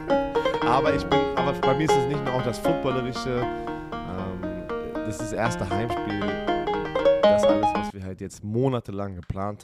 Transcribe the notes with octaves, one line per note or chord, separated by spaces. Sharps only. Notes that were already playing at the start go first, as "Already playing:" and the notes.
Already playing: D#3
C#4
D#3 A#4
C5
A#4
D#3
A#4
C#4
C#4 G#4
F3 G#4
F3 G#4
F3 G#4
G#3
G4
G#3
C#4 F4
A#3
A#3
G4
D#3 F4
D#3
A#3
F3
D#4
A#3
D#4
D#4
F3
D#3 F4
F4
D#3
G4
G#3
G4
D#3 F4
G#4
D#3
G4
D#3 C5
C#5
G#3 D#5
C#5
D#4
G#5
G#3